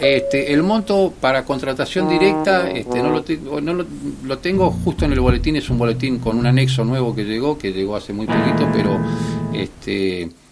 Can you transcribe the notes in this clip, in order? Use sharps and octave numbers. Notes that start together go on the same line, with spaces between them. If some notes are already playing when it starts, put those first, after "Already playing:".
C#5
D#3
F#2
B2
A#1 F2
D#1 E2
B2 E3
A#3
C3
D#2 A#2 E3 F#3 G#3 A3